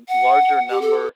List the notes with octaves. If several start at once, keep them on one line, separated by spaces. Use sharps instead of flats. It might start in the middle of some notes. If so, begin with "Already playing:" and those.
F#5
G4
A4